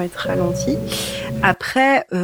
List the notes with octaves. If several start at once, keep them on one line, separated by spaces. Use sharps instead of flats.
D5
C#2 B2 F#3 B3 C#5
A2 G3 B3 A4
A4
C#5
C#2 B2 A3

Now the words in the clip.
être ralenties. Après,